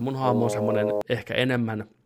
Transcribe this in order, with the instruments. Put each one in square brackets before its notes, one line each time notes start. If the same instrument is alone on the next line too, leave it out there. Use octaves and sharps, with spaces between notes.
[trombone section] G#2